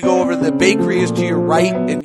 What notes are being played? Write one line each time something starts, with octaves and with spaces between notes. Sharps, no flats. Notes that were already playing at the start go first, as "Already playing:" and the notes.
C4 D5
C4
C#3
A3
F3
A#2
F3
F3
F#3 E5
B3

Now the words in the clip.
go over to the bakery is to your right, and